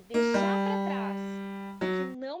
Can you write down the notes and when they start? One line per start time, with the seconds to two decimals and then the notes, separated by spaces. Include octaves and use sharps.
0.14 A#3
0.34 G3
1.81 F#3